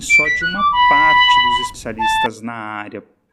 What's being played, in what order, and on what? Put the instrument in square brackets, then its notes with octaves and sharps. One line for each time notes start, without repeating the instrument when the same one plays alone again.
[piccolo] D7
B6
F#6
D6
B5
A5